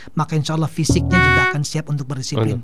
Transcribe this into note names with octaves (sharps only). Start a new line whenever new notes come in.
E2 B2 C#4
F#4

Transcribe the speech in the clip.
maka insya Allah fisiknya juga akan siap untuk berdisiplin.